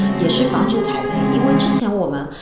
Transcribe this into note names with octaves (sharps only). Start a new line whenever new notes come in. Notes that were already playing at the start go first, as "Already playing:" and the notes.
Already playing: C#3 E3 A3 C4 F#4
G4
G#4
C#3 E3 G#3 C4
G#4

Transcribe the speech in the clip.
也是防止踩雷。因为之前我们